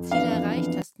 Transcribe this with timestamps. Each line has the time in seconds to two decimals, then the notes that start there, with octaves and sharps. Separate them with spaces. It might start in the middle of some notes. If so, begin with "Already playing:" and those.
Already playing: F2
0.11 E3 B3 D4 F5
0.31 F2
0.51 E3 B3 D4